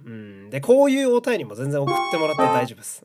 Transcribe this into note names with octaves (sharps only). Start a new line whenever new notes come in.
F4 G4 C#6
C4 A4 D#5 G5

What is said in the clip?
うん、で、こういうお便りも全然送ってもらって大丈夫です。